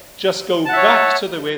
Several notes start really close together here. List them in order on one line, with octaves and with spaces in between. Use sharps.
A5 F#5 E5 C#5